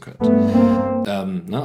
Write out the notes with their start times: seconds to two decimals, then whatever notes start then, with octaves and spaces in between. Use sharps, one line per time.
0.21 G2 A3 B3
0.51 A#3 C4